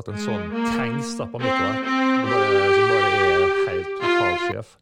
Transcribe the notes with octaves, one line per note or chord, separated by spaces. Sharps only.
G#3
A#3
C4
C4
G4
F4